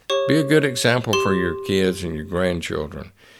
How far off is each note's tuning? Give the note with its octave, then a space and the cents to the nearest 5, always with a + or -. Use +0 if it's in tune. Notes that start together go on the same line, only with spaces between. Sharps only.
G4 +10 C#5 -25 C#6 -5
G4 +0 C6 +5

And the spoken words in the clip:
Be a good example for your kids and your grandchildren.